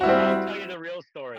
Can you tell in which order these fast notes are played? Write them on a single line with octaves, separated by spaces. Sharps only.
F#4 E4 G3 C4